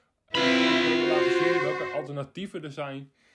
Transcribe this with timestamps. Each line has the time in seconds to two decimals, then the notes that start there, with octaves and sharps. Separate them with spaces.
0.35 C4 E4 F4 B4 B5
1.01 F#4 C5